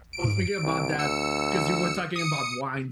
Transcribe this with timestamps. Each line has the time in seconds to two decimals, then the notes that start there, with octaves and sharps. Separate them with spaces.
0.13 D7
0.63 C2
0.99 D2 E6 C#7
2.16 D#6 C#7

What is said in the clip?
was thinking about that because you were talking about wine.